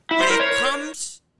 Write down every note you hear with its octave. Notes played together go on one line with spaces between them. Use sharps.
E4
C5
A#4
C#5